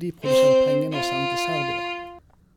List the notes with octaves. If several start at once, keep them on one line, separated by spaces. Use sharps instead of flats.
C4 C5
F4